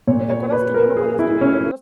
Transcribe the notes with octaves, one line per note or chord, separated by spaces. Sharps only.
A#2 C#5
C#5
B4
A#4
G#4
E4
C#4